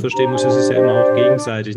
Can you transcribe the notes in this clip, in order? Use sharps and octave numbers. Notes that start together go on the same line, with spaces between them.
D4 G4 C5 A#5
G#5
D5
D4 G4 C5 D#5
D5
D5
D4